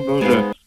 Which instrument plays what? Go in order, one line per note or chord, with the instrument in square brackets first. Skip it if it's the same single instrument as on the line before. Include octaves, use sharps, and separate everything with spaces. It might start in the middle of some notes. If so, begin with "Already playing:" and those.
Already playing: [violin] C5
[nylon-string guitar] G#3 B3 D#4 B4 F5